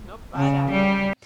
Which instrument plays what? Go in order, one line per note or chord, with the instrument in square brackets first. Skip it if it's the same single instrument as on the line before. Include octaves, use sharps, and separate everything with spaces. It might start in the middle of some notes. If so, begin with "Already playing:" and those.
[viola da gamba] C#3
G3